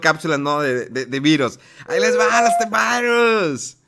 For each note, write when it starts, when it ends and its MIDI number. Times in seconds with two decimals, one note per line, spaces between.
1.89 2.31 71
2.32 2.63 77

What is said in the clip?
cápsulas, ¿no? De, de- de virus. ¡Ahí les va las T-Virus!